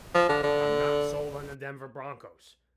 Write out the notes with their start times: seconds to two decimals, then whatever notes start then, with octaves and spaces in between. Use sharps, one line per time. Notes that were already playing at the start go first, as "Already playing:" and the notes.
0.14 F3
0.29 D3
0.43 D3